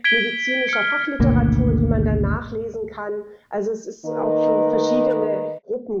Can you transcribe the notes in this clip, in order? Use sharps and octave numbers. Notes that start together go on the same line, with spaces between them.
G#6 B6 D7 G7
F6 C#7
G#1 D2 B2 A#3
D#3 A#3 D#4 A#4 B4 D#5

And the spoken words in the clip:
medizinischer Fachliteratur, die man dann nachlesen kann. Also es ist auch für verschiedene Gruppen